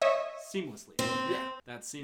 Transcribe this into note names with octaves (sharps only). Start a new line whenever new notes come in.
C#5 D#5 E5
C4